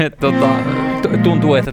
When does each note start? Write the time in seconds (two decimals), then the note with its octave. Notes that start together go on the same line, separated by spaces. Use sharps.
0.22 A#2 F3 C4
0.65 C3 D#3 C4
1.07 A#2 F3 G#3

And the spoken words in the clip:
et, tota, tuntuu, että